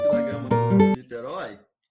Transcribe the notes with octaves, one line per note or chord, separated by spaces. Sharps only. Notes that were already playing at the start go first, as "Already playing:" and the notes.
Already playing: D5
A#3
A#2
A#2 A#4
G3
A4